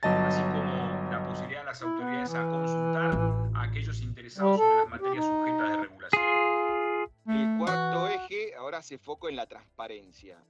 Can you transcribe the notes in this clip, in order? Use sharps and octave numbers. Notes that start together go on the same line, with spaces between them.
G1 F#3 D#5 A5 A6
E4
B3
E3
A1 F4
G3
A4
E2
G4
D#4
F4 G#4
A3
E3 F#4